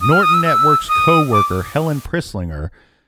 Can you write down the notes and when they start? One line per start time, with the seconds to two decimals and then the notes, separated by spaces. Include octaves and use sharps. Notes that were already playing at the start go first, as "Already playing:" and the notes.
0.01 D#6
0.12 F6
0.23 D#6
0.34 E6
0.45 E6
0.89 D#6
1.33 D6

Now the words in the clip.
Nortel Network's co-worker Helen Prislinger